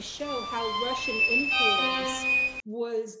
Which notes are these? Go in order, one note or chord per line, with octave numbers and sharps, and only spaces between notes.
D6
C6
E7
G5 D#6
C4
D#7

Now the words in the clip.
show how Russian influence was